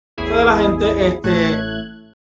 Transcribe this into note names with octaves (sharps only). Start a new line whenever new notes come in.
A1 E2 E4 G#4
A1 A2 A3 F#6 G#6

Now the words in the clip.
mucha de la gente, este,